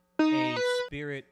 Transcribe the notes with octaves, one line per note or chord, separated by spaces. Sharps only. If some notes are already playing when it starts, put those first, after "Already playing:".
D#4
B4